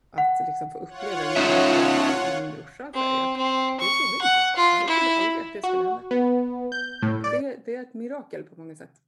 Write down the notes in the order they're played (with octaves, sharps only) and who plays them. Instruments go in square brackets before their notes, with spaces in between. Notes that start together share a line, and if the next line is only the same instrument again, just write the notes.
[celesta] F#5
[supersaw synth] F4 C#5 F#5
[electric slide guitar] C#4 D#4 E5
[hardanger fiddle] C4
C4
C#6
F#5
F4
E4
[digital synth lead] F#4
B3
G6
A2
D5